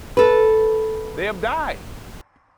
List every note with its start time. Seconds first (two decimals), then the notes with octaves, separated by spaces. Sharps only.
0.17 A4 B4